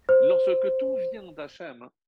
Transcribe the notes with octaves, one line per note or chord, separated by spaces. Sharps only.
C5